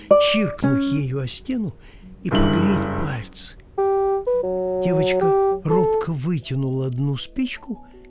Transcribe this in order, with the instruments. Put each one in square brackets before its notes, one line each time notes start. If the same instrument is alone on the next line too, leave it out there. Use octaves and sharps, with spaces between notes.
[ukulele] D5
C#4
[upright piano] F#1 G2 E4 F#7
[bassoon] G4
B4
F#3
G4
A4